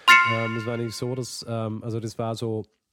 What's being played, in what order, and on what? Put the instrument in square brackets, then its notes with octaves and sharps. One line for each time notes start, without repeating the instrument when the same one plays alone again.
[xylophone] C6 F6 A6 C7 C#7 E7